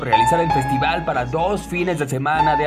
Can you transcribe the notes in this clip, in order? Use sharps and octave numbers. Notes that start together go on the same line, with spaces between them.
A5
G#5
A5